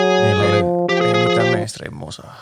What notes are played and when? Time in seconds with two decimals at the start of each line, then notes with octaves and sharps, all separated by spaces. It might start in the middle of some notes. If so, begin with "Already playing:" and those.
Already playing: F#3 G#4
0.39 F3
0.89 F3 G4
1.01 G#4
1.14 G#4
1.27 G#4
1.40 G4